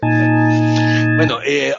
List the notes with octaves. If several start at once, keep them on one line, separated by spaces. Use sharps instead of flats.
A#2 D#4 G#5 A5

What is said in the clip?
claro. Bueno, eh,